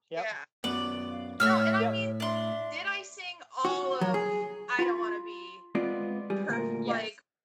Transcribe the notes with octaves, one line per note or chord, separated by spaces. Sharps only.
F#2 B3 D5
F5
A2 A3 C#5 E5 E6 F6
D4 E5 C6
F#4
F#3
G#4
F4 B5
G#3 B3 C4 F4 D5
G3 G#4
D2 A#2 A#4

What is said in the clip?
Yep. yeah no and i Yep. mean did i sing all of i don't want to be perfect Yes. like